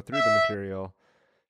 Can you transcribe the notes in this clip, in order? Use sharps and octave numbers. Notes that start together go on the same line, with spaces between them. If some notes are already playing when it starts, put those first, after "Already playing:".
E5